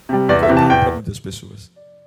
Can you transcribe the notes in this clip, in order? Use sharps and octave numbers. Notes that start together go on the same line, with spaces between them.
C3 G3
E2 D5
E5
C3 E3
A5
E2 G5